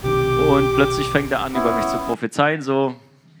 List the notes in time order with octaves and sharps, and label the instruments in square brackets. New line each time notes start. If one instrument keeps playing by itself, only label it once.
[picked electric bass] B1 C3 D#3 [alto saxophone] G4 [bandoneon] D6
[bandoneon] B3 E4 [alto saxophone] C#4